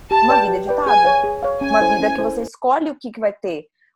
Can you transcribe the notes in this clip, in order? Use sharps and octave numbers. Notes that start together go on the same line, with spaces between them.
G4 A5
B4 D5 G5
G4
B4 D5 G5
G#4 G#5
C#5 F5
G#4
C#5 F5
C#4 G#5
E4 A4 C5
C#4
E4 A4 C5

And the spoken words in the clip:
Uma vida editada. Uma vida que você escolhe o que, que vai ter,